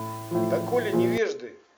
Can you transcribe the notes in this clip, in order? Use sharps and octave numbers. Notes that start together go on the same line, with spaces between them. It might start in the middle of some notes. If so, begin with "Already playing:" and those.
Already playing: A2
A2 F3
A#2 F3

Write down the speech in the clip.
«Доколе невежды